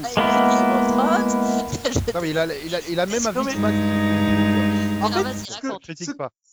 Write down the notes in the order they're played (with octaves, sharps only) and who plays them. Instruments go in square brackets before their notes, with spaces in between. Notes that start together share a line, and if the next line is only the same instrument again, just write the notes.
[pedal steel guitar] G#3 A#3 B3 E4
[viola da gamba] G2 G#3 D#4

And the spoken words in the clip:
pas aimé Game of Thrones? Non, mais il a, il a, il a même avis mais- Max sur Kung Fu, quoi. en Alors, fait, vas-y, ce que, pas.